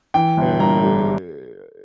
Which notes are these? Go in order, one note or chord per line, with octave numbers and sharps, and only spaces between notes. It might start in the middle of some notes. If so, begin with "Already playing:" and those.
E3 G5
G1
G2 A#5
G3